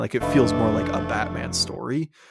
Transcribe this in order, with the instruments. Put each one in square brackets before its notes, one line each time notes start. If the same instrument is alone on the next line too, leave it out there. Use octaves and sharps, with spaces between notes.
[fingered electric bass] F1 [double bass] E3 D4 [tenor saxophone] A3 [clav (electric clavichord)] B4 D#5 F5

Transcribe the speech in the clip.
Like it feels more like a Batman story.